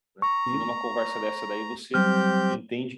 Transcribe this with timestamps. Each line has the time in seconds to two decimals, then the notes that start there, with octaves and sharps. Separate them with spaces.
0.22 A#5 C#6
1.94 F#3 G3 C4 G4 F6 G6